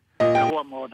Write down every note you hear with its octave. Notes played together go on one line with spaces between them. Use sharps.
A#2 D#5
G5